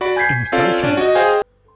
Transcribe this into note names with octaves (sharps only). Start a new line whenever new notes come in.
F#4 D5 B5
G#5 G6 G#6 B6 C7
C4 C#4 F4 A4 D5 F5
C#4 D4 D5
F#4 D#5
G#4 C5 D#5 F5 G5 G#5